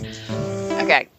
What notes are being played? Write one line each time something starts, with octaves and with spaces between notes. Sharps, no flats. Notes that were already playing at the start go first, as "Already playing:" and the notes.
Already playing: A2
A2 G3
E4